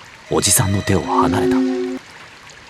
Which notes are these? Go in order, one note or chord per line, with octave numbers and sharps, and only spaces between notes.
D#5 B6
C4 F#4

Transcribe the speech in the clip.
おじさんの手を離れた。